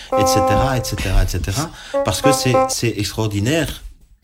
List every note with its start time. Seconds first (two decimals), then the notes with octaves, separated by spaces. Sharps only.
0.13 C4
1.94 C#4
2.24 C4
2.54 C4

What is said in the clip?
etc., etc., etc. Parce que c'est c'est extraordinaire